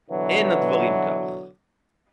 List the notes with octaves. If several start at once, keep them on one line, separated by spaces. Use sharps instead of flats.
B2 D3 E3 F#3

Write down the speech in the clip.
אין הדברים כך.